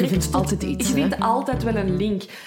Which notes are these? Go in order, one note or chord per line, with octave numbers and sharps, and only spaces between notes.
D2 D3 E3
D3
F#3
G3
G3
B1 B2 D3
E3
D3